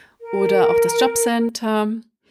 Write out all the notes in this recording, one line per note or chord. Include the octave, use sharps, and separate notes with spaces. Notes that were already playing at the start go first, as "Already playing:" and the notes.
A#4